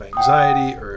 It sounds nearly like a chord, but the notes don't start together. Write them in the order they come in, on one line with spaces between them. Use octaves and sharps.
D#6 G5 F#5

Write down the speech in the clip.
anxiety or